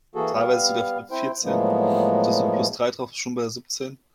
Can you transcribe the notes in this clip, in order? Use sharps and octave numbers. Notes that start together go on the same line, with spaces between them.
E3 A#3 F#4 G#4 A4
G3 B3 F5
C4 E4 C5 G5
A2 F3 F#3 G#3 A#3 B3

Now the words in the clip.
Teilweise sogar VIP 14. Du hast eine plus 3 drauf, schon bei 17.